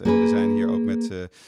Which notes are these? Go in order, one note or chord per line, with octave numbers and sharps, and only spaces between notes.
A#3 G#4 B4